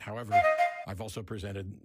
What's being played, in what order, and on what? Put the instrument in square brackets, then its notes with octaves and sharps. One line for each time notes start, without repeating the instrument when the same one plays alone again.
[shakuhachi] F5
D#5
F5